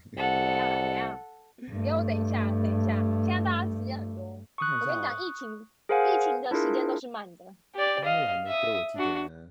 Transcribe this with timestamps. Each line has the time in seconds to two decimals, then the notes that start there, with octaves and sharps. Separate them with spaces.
0.17 C2 A4 F#5
1.70 G2 A3
4.58 C#6 D#6 F#6
5.89 G#4 A#4 C5 F5 F#5 G#5
6.51 D4 E4 F4 G#4 A#4
7.75 G4 D5
8.04 D#5 F5
8.47 E5 D#6
8.96 D4 F#4